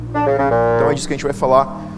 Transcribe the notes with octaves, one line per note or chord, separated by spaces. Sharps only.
D4
C#3
C#3
A#2